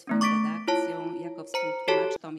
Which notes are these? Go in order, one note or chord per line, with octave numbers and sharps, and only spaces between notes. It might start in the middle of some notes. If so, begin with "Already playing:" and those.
A3 B3 C#4
C#6 D6 A6 B6 D7
E4 F4 C#5 A5
C5 A#5 C#7
F#4 G4 A4 C#5 A5